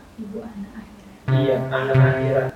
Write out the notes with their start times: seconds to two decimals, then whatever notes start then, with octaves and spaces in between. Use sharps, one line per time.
1.28 C3
1.95 C3